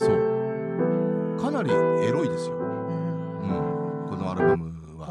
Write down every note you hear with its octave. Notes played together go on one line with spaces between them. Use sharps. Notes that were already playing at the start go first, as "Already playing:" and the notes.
Already playing: C3 F#3 A3 C4 A4
E3 B3
E3 G3 B3 B4
A2 F#3 C4
D3 A3 C4
A2 E3 B3 G4